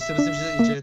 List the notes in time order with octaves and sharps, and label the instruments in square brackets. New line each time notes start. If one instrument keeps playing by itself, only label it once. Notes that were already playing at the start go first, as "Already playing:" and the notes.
Already playing: [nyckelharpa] E5
[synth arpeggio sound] D4
A#3